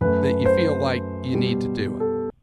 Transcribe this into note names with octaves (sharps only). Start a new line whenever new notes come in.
F#2 F#3 A3 B4
B4
C5
B2 G3
A4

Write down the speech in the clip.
that you feel like you need to do it.